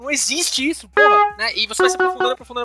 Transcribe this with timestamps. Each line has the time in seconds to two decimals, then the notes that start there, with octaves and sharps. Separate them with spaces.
0.97 G#4
1.80 F#4
2.00 F#4
2.20 F#4